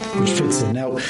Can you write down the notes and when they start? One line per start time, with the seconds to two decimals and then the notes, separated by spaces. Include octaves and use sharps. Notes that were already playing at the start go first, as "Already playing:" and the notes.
0.01 A3
0.13 G3
0.26 F3
0.37 D3
0.50 C3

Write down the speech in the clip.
which fits in. Now,